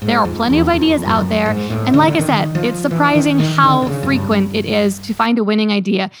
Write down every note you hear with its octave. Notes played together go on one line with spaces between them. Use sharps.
G#2
F2
E2
F2
G2
F#2
G#2
A2
D3
D3
D#3
F3
E3
D#3
D#3
D3
D3
C#3
F#2
G2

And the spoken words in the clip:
There are plenty of ideas out there. And like I said, it's surprising how frequent it is to find a winning idea.